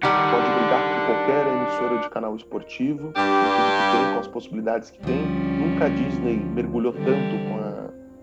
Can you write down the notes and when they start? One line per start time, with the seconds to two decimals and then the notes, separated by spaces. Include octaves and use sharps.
0.03 D#3 G3 D4 F#5
3.16 G2 G4
5.03 D2 F3 G3 C#4
6.94 D3 E3 G3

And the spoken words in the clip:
pode brigar com qualquer emissora de canal esportivo, com tudo que tem, com as possibilidades que tem. Nunca a Disney mergulhou tanto com a,